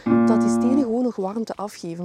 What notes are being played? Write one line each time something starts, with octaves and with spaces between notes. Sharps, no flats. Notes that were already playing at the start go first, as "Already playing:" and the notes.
A#2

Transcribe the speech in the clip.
dat die stenen gewoon nog warmte afgeven.